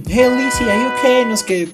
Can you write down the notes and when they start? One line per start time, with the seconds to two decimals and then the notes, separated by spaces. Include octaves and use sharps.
0.17 B2 B4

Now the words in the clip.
hey Lizzy, are you okay? No es que